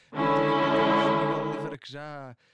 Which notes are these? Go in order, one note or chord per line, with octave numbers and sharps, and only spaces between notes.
D3 G#3 C#4 E4